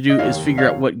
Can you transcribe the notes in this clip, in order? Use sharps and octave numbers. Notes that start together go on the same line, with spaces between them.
D#5
F1 D#2 D#3 C#5 F5
C#5 F5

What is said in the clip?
do is figure out what